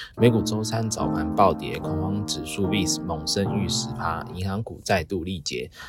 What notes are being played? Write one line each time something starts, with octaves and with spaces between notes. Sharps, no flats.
A#2 A3 D#4
D#2 D#3 A3 C4
D#2 D#3 A#3 D#4
F2 D#3 A#3
C2 A#2 A3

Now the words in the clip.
美股周三早盘暴跌，恐慌指数 VIX 猛升逾十趴，银行股再度力竭。